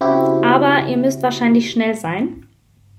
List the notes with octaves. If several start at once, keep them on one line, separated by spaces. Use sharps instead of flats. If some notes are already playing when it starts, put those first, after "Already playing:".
C#3 C4 E4 F#4 G4